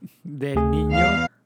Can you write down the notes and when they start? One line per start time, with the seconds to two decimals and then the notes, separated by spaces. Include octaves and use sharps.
0.55 D2 A3 G#4
0.91 E2 F5